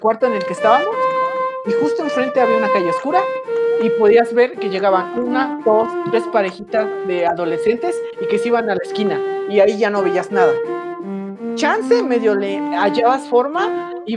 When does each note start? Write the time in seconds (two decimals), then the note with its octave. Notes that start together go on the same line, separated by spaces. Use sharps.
0.22 C5
0.58 D5
0.94 C5
1.66 A#4
2.03 D5
2.38 C5
3.11 C5
3.47 A#4
4.55 G4
4.91 F4
5.27 D4
5.63 F4
6.71 G4
7.43 A#4
7.79 A#4
8.15 A#4
8.87 G4
9.96 G4
10.31 A#4
10.67 F4
11.03 G3
11.39 A#3
11.76 C4
12.48 D4
13.55 F4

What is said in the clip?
cuarto en el que estábamos y justo enfrente había una calle oscura y podías ver que llegaban una, dos, tres parejitas de adolescentes y que se iban a la esquina y ahí ya no veías nada. Chance medio le hallabas forma y